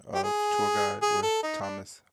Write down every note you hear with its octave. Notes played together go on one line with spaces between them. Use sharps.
G4
G#4
G#4
A4
D#4
D4